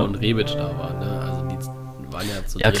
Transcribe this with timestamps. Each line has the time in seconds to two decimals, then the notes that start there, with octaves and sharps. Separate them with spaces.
0.12 B2
0.43 D3
0.75 C3